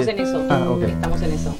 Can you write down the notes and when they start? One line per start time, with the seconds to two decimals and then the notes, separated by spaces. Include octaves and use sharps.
0.19 C4
0.50 F3
0.82 E2
1.14 E2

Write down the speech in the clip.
Estamos en eso. Ah, ok. Estamos en eso.